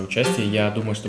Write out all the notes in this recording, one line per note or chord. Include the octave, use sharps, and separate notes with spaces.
F3 F#3 G4 A5 F6 D#7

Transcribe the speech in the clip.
участие. Я думаю, что